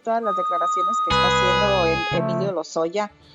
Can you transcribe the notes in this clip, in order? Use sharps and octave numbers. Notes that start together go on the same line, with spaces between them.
D#6
C2 G#4 B4
C#3 F3 A3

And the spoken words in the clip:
todas las declaraciones que está haciendo el Emilio Lozoya,